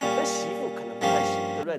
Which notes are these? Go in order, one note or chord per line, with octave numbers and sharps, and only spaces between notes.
A#2 G3 C#4
G2 F3 A#3 C#4 G4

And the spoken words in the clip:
可媳妇可能不太行，对不对？